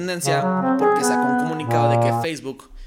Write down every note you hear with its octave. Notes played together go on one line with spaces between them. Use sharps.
C#3
F#3
C4
G#4
B3
A#2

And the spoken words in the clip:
tendencia porque sacó un comunicado de que Facebook